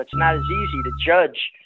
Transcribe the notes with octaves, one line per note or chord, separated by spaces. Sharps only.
C#2 E6